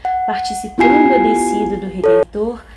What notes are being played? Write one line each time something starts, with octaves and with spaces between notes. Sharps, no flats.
F#5
B3 E4 F4 G4 G#5 C7
A4 C#5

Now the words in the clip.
participando a descida do Redentor